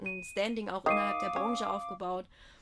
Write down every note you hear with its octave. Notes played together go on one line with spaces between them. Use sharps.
D#7
D#3 F5 D6 D#6 C7 D#7
C#4